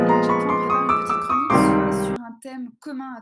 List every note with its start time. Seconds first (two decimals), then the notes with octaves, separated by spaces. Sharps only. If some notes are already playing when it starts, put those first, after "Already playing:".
Already playing: A#2 F3 G#3 B3
0.09 A#5 C6
0.29 B5 C#6
0.49 C6 D6
0.70 C#6 D#6
0.89 D6 E6
1.09 D6 E6
1.29 C#6 D#6
1.50 C#2 C3 D#3 G3 C6 D6